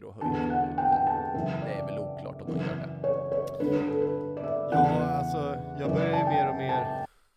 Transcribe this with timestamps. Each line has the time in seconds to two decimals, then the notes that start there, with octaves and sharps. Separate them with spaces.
0.21 E2 D3 A5
0.50 F#5
0.78 G5
0.92 G5
1.07 A5
1.34 F#2 C#3 E3 E5
1.62 D5
2.47 F#2 C#3 E3
3.04 C#5
3.32 C#5
3.60 G2 D3 B4
3.74 B4
3.88 A4
4.02 B4
4.37 D5
4.44 E5
4.72 E2 C#3 E3 F#5
5.84 F#2 C#3 E3 D5
6.13 A5
6.27 G5
6.69 A5